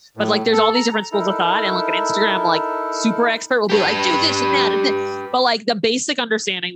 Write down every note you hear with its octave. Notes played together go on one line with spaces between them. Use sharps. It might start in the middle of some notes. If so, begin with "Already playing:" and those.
A2
A4
A#5
D#4 E4 A4 A#4
G4 B4